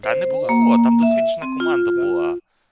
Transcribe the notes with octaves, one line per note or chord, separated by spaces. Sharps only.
C5
A#3
E5
C4
F4